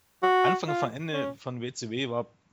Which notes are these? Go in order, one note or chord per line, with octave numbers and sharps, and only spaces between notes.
F#4
F4
C#4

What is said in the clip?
Anfang von Ende von WCW war,